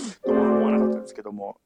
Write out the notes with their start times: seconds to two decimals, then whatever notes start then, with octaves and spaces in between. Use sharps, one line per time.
0.23 A3 C4 F#4 G#4 C5 D5